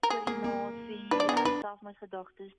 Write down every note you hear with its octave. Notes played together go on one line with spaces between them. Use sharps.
A#4
G#4
A#3 G#4
A#3
D4 B4
D5
B3 G#4
A#4
D4 B4